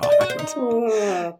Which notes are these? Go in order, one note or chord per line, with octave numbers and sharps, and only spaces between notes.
D5
D#5
F#4
C5
D#4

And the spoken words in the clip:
Oh, God.